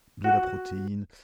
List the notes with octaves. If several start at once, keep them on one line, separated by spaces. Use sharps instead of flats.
F#4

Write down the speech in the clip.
de la protéine,